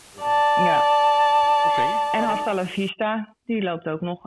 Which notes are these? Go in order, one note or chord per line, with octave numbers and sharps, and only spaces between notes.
D5 A5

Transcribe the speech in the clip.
klasse. Ja. Ja. Oké. En Hasta la Vista, die loopt ook nog.